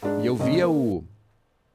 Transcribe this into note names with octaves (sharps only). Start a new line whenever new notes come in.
G#2 D4
F1 C3 C#4 D#5
A#3